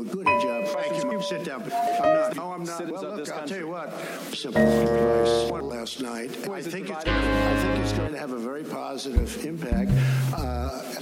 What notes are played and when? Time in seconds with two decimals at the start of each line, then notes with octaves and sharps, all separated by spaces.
0.26 D5 B5 D#7
1.71 F5
2.04 D#5
4.55 D2 A#2 D#5 A#6
7.07 G#1 G#2 C#4 C5
9.17 A3
9.72 G3
9.89 C3
10.38 D2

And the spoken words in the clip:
a good a job. Thank you. Sit down. I'm not. No, I'm not. Well, look, I'll tell you what. Simple advice. One last night. I think it's going. I think it's going to have a very positive impact. Uh,